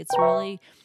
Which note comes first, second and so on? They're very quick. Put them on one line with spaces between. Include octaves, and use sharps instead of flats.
G5 B4 A#5 C#6 E5